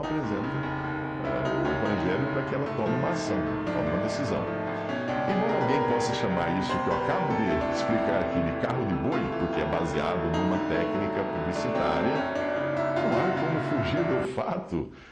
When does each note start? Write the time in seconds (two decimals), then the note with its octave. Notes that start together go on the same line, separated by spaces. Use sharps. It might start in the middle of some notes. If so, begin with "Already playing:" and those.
0.03 D#2 D#4
0.23 F1
0.44 C#3
0.63 F1
0.84 D#2
1.04 F1
1.24 C#3 E4
1.44 F1 D#4
1.65 D#2 C#4
1.85 F1 D#4
2.05 C#3
2.26 F1
2.46 G#2
2.66 A3
2.86 F3
3.07 G#1
3.27 G#2
3.47 A3
3.66 F3 D4
3.87 G#1
4.08 G#2
4.28 A3
4.47 F3
4.67 G#1
4.89 B2 C#4
5.08 C#2 D4
5.28 G3 G#4
5.49 C#2 A#4
5.61 B4
5.70 B2 A#4
5.90 C#2
6.09 G3
6.30 C#2
6.50 B2
6.69 C#2 C5
6.90 G3 B4
7.10 C#2 A#4
7.30 C3 A4
7.46 A3 E4
7.61 D4
7.71 E3
7.77 E4
7.91 F2
8.11 C3
8.32 A3
8.52 E3
8.72 F2
8.92 C3
9.12 A3 F4
9.32 E3
9.53 F2
9.73 D3
9.94 A3
10.14 F#3
10.33 F2 D#4
10.55 D3
10.74 A3
10.95 F#3
11.15 F2
11.35 D3
11.56 A3 D4
11.75 F#3 C4
11.96 F2 C4
12.15 F#2 C#4
12.35 G1 D4
12.56 C#3 D#4
12.76 G1 E4
12.96 F#2 F4
13.12 F4
13.16 G1 F#4
13.36 C#3 F4
13.57 G1
13.68 E4
13.77 F#2
13.97 G1 D4